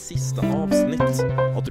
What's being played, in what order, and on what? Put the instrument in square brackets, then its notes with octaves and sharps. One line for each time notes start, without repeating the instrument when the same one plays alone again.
[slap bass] C3
[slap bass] G3 [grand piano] E4 E5
[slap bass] B3 [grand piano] D4 D5
[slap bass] C3 [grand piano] C5
[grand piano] B4
[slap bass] C3
[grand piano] C5